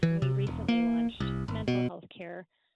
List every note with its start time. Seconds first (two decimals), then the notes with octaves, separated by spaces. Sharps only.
0.03 E3
0.22 C3
0.47 E1
0.68 A#3
1.20 C2
1.48 G#1
1.68 B2